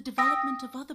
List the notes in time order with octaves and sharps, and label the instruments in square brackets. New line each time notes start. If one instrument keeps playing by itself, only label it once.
[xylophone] G5 D#6 E6 A#6